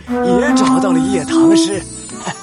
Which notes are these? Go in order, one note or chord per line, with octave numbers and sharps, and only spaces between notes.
B3
C4
C4
E4